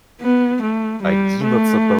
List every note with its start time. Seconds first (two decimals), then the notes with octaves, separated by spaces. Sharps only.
0.21 B3
0.62 A3
1.03 G3
1.43 A3